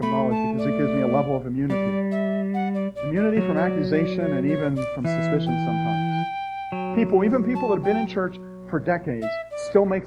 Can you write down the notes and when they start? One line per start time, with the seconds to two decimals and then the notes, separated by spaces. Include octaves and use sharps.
0.02 A3 B5
0.31 A5
0.58 D5
1.70 G3 D5
2.12 E5
2.54 F#5
2.74 D5
2.95 D5
3.16 D5
3.37 F#3 C#5
3.56 C#5
3.65 D5
3.93 D5
4.20 C#5
4.48 C#5
4.76 D5
5.05 E3 E5
5.46 G5
6.72 F#3
7.55 A5
7.83 G5
9.22 E5
9.51 D5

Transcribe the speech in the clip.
of knowledge because it gives me a level of immunity. Immunity from accusation and even from suspicion sometimes. People, even people that have been in church for decades, still make